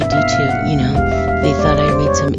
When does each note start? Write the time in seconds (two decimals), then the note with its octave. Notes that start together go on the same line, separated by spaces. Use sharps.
0.02 B2 E5
0.12 F5
0.17 A#3 E5
0.33 B2 F5
0.49 B2 F#5
0.64 G#3
0.80 G#3
0.96 B2 F5
1.11 G#3 E5
1.28 G#3 F5
1.43 G#3 C#5
1.59 G#3 D5
1.74 G#3 D5
1.90 C3 C5
2.06 G3 C#5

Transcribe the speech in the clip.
due to, you know, they thought I'd made some